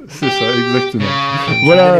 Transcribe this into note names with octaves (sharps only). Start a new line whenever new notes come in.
G4
C#3
G5